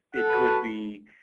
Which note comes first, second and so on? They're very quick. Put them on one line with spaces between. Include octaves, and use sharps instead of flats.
F#5 A4 A5 B4 F#4